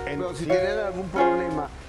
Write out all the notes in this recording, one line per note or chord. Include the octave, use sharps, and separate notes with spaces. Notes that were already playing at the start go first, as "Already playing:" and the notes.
Already playing: F#4 A#4 A#5
F#4 C#5 F5
C#4 F4 G#4 C5